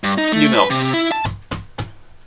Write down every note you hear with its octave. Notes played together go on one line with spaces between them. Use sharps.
G2
D#4
A3
B4
C3
E4
A5